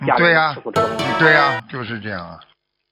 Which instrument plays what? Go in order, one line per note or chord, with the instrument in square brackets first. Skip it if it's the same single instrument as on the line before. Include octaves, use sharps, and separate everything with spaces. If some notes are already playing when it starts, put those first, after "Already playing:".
[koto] A3
[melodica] F#3 A#3 C#6 [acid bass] E4 [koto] D5
[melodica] B4 G5 A#5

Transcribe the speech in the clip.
加持对呀师傅这个问题。对呀、就是这样啊。